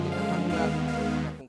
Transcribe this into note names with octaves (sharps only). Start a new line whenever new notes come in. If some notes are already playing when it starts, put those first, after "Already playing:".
Already playing: F#2 D3 F3 G#3
F5
D#2 D#3 G#3 B3 F5
F5